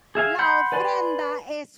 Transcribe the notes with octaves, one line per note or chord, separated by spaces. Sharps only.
G#4 E5 F5 G#5
F#5 B5 C6 G6
B4 D5 G#5 B5 C6